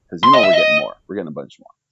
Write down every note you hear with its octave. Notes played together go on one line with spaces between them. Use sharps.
C6
D#5
E5
D#5